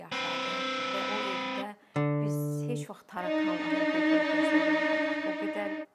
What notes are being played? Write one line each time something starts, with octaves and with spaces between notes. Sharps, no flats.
C4 B4
D3
D4 D#4